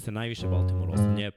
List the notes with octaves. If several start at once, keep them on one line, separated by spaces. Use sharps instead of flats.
F#2
G#2